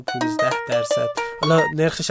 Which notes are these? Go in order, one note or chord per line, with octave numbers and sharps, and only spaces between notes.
F#5
D#4
D#5
A#4
D5
D5
A#4
C#6
A#5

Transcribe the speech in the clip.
15 درصد حالا نرخش